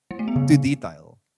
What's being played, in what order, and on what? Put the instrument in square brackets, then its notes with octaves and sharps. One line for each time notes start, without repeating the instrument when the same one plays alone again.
[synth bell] G3
A3
B3
[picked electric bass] C#3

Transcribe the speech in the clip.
to detail,